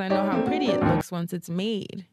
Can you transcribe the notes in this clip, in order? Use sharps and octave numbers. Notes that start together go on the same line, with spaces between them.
D#4 G4 C#5 D5
A3 A#3 C4
F#4
F#3 C4 D4 D5
D#2 G#2 D#3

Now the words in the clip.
I know how pretty it looks once it's made.